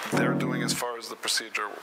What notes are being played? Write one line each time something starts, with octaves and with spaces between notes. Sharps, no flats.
D3 F#3 A#3 B3 C#4 E4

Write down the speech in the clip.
they're doing as far as the procedure.